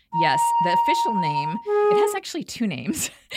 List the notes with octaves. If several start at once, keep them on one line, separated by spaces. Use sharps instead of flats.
A#5
G#4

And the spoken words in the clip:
Yes, the official name, it has actually two names.